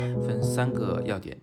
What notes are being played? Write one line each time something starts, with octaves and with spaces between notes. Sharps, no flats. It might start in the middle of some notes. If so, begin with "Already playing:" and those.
Already playing: B2
G#3 B3
B2
G#3 B3